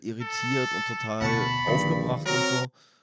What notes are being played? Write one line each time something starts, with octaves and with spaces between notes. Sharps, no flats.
A4
D2 B2 F#5 A5 B5 C#6
A#1 G2 D3 D#3
F#3 C4 A#4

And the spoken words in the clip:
irritiert und total aufgebracht und so.